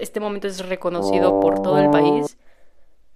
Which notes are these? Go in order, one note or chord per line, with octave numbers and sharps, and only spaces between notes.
G2
D3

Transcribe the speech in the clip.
Este momento es reconocido por todo el país.